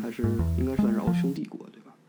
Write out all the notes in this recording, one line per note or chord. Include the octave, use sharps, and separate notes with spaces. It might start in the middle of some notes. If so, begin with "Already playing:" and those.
G#2
E2
G#3
F3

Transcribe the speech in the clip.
还是应该算是奥匈帝国对吧？